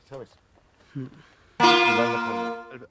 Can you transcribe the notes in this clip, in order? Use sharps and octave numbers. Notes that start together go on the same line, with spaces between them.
A#3 F4